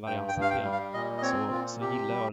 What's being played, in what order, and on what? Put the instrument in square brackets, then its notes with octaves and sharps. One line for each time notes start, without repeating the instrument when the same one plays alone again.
[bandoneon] G2 G5
G5
G2
F5
G5
G3
F5
A#2 D#5
D#5
C4 C#5
A#2 F4
C3 G4
G3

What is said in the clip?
variansen lite grann. Så, så gillar jag